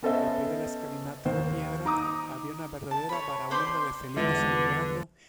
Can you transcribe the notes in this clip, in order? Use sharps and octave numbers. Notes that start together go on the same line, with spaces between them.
B3 C#4 A4 C5 D#5 E5
D#2 C5
D#4 A#5 D6 D#6
A5
C#5 B5
B4 C5 D5 C6
G1 E2 D3 G#3 F4 B4